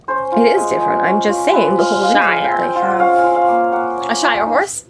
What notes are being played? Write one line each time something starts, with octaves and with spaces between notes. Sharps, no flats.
C#4 C5
F4
G#3
G#3
C#4
F4
C4 B4
F4 F5
G#3 F5
G#3
G5
C4
G5
F4
F#5
C#4 F5
F4
F5
A#3
A#3 F#5
C#4
F4
D#4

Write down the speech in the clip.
It is different. I'm just saying the whole reason Shire. that they have. a shire horse?